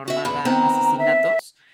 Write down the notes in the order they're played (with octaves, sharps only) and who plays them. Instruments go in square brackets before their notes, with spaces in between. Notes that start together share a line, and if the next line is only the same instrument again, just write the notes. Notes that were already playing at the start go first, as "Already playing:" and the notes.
[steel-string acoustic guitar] F#4 E5
[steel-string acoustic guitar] E2 A#2 D4 [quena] B5
[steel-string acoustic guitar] D#3 B3 C4 [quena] A#5
[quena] E5